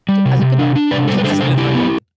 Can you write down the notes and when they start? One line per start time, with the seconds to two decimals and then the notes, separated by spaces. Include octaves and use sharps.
0.09 G3
0.26 C3
0.42 C3
0.59 D4
0.76 D4
0.91 C3 B4 D5
1.08 G3 A4 C5
1.18 B4
1.24 D4 A4 C5
1.41 C3 A4 C5
1.57 D3 E4 G4
1.74 B3